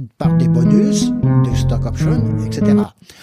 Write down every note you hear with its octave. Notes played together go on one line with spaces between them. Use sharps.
E3
G#3
B3
C3
F1
D#3
A2
G#3